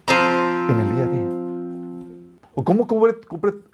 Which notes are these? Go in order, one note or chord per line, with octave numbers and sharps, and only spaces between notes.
F3 C4 A#5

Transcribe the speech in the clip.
En el día a día. O cómo cubre, cubre